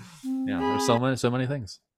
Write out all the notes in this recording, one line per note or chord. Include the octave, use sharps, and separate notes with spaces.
C4
G#4 B5